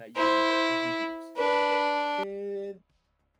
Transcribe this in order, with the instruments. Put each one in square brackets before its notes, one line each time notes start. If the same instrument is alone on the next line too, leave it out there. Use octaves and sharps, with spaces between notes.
[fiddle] E4 [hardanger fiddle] C5
[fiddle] D4 [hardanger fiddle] B4